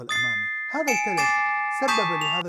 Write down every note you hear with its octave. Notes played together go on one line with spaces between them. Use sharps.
D#6 A6 C7
G#5 C#7 D7 E7
G#5 D6 A6 C7 E7
A5 C#6 D#6 G6 B6 E7
F7